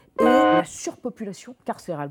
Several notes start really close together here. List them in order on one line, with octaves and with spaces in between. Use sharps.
C5 D#4 F#5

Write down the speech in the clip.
et la surpopulation carcérale.